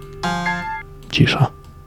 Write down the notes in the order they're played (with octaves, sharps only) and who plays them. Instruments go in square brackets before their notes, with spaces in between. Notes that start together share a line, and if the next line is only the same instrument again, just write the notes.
[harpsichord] F3 [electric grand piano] G#5 F6
[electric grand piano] A5 G#6 C7